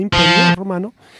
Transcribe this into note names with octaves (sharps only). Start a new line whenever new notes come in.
F3